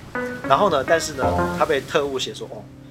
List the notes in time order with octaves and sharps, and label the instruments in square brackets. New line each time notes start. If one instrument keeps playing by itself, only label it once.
[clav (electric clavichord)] B3
C#4
D#4
F2
F3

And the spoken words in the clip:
然后呢，但是呢，他被特务写说，哦，